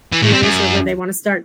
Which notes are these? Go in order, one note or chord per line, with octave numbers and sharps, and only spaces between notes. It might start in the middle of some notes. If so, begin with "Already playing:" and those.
E3
A2
C4
F#2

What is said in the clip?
I'm not even sure where they want to start.